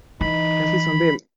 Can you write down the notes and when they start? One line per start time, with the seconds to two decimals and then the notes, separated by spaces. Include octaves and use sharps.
0.21 E3 D#4 B5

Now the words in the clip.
casi son de,